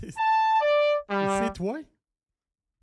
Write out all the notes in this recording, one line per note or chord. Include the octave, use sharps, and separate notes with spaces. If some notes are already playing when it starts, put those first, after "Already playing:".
A5
D5
G3